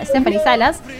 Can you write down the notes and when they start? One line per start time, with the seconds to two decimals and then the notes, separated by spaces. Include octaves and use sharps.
0.09 C#5
0.17 C4
0.25 F4
0.33 D#5